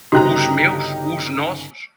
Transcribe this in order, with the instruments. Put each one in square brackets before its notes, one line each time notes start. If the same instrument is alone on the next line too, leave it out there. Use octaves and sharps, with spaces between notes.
[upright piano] G1 C#3 F#6 [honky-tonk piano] D#4 G4 A#5 [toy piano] F#4 C5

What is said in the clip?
os meus, os nossos,